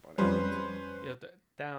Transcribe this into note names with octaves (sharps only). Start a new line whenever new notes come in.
F2 F3 G3 C#4 B4 C5